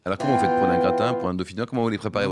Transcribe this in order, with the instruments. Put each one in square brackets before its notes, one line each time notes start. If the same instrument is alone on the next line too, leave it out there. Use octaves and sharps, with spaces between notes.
[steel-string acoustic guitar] E3 F4 [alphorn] B3 [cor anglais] G5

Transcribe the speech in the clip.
Alors, comment vous faites pour un gratin, pour un dauphinois Comment vous les préparez, Non,